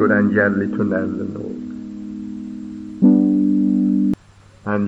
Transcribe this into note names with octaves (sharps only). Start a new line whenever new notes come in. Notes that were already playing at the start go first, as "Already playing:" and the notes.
Already playing: G#3 B3 D#4
G3 B3 D4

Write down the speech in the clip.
og den gjelder i tunnelen òg. Den